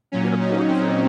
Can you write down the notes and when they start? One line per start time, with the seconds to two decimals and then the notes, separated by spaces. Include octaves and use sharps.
0.12 A#2 F#3 C#4
0.40 D#4
0.68 C4